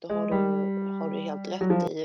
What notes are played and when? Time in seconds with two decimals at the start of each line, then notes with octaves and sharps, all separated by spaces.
0.10 G#3
0.31 G3
1.61 F#3
1.70 F3